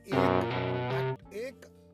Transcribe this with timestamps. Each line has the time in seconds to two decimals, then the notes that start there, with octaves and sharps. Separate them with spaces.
0.13 F#2 C3
0.26 B2
0.38 A#2
0.50 F#2 B2
0.90 C3